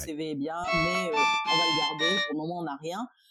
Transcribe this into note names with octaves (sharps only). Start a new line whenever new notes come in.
E5 C#6
A5 D6
A5 C6
D5 A#6